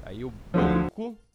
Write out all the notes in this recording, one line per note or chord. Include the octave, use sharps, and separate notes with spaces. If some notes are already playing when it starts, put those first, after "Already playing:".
D2 D3 F3